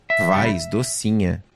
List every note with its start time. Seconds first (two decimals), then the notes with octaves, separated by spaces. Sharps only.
0.10 E5
0.33 C#2 C#3 G3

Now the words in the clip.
vais, docinha.